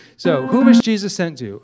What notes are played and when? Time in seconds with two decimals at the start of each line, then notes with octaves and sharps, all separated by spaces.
0.25 C4
0.52 C4
0.61 A#3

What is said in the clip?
So, who was Jesus sent to?